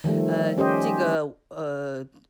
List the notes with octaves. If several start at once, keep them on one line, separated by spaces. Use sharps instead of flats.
D#3 F3 G3 A3
C#4 G4 C5 D#5